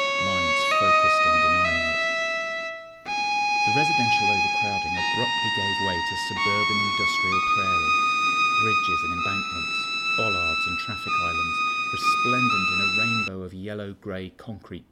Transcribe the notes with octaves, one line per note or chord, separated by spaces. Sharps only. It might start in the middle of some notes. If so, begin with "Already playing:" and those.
Already playing: C#5
D#5
E5
G#5
A#5
C#6
D#6
E6
D#6
D#6
E6